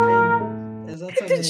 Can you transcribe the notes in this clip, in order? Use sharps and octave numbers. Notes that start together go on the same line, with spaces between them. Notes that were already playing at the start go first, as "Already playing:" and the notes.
Already playing: A2 A3 A#4
A3